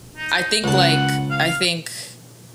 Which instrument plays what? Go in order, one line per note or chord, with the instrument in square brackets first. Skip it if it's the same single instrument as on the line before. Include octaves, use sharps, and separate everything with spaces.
[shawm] D#4
[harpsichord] C#2 A5 [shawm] F#5
[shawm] F5